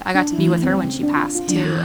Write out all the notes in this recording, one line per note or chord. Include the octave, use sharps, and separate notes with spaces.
D4
E4
A3
C4
C#3
D4
F4
F4
D4